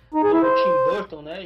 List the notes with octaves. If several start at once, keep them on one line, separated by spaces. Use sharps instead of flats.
D#4
G#4
E4
C5